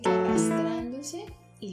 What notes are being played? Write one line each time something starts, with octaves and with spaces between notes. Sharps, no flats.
F#3 A4
A3
E3
E4